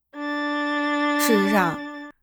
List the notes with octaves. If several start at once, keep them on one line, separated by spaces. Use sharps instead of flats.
D4 A6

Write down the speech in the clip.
事实上，